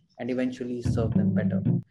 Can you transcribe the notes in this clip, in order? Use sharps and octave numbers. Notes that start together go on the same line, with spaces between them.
F#1 D#2 G#2 B2
G#2 D#3 F#3 G3
A#2 C#3 F3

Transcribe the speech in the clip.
and eventually serve them better.